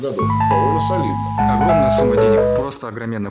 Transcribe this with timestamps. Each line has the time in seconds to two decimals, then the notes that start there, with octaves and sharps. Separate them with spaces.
0.19 A1 G#2 D#3 A3 C#6
0.30 B5
0.40 A5
0.51 G#5 B5
1.38 B1 A2 G#3 F#5 A5
1.61 F#5
1.69 E5 G#5
1.98 G#4 B4
2.17 A4 C#5
2.37 B4 D#5